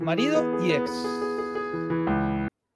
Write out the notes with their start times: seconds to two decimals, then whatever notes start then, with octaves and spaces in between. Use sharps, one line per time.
0.01 E3
0.18 G#4
0.35 B3
0.53 G#4
0.70 B3
0.86 B3
1.04 G#4
1.22 G#4
1.38 G#4
1.55 G#4
1.73 E3
1.90 E3
2.07 C#2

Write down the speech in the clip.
marido y ex?